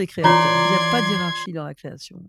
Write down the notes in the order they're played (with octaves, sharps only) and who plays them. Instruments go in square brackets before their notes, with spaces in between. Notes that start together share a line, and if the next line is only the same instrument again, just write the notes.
[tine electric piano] E3 [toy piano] F4 C#5 A#5 [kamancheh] D5 [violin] C6 G#6